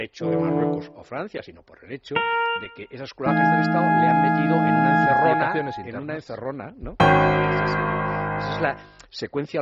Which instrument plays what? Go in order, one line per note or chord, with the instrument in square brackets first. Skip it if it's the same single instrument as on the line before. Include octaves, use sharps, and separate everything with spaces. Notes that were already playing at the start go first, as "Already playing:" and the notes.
[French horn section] D3 E3
[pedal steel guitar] A#4
[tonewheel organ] E3 A3 D#4 [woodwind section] F5 G#5
[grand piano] G#1 D#3 C#4 F#4 G5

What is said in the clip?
hecho de Marruecos o Francia, sino por el hecho de que esas cloacas del Estado le han metido en una encerrona, en una encerrona, ¿no? O sea, que ese es el, esa es la secuencia